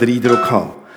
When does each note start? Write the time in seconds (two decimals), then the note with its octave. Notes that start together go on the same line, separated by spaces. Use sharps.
0.25 F#4
0.29 E5
0.32 C5